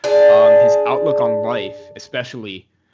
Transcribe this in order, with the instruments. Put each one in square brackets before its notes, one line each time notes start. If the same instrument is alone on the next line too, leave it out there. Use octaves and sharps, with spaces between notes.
[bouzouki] D4 G#4